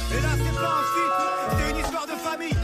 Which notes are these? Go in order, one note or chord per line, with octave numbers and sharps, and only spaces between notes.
A#2 D3 C#5
C#5 E6 F6
F#5
D2 A3 D#5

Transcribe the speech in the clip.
Et là c'est pas un feat, c'est une histoire de famille.